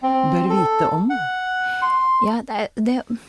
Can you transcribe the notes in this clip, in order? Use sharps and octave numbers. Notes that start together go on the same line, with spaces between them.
C4
A4
F#5
C6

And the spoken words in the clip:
bør vite om? Ja, det, det